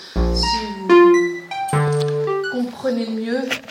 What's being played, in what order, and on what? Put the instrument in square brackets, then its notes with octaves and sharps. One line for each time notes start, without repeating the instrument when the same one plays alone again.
[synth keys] A#1
A#5
F4
B6
G5
D3
G4
F#6